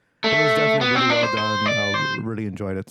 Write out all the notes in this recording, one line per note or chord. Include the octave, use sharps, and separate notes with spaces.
A3
B3
C4
D4
C5
C5
D5
C5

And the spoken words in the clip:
It was definitely really well done. R- really enjoyed it.